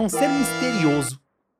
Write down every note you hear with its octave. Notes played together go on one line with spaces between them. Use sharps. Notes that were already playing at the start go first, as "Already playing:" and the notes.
E3 E4 A#4 D5 F5 G5